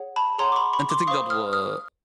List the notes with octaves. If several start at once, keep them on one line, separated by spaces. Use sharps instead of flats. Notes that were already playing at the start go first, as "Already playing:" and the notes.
Already playing: G#4 C#5 F#5
A5 B5
G#4 C#5 F#5 A#5 C6
D6
B5 C#6
B5 C#6
C6 D6
C5 F5 C#6 D#6
D#6 F6
D#6 F6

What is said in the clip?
أنت تقدر